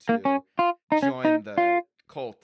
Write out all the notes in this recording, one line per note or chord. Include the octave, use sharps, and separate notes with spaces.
A#3
C#4
F4
D#4
C#4
D#4
F4